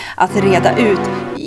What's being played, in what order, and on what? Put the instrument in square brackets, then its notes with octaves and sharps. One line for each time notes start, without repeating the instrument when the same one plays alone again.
[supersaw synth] G2 C#3 G3 B3 F4 F#4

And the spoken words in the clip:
att reda ut